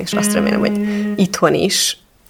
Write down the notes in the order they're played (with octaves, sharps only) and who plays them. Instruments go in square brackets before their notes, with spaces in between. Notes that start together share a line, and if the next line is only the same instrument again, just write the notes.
[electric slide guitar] G#3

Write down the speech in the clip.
és azt remélem, hogy itthon is,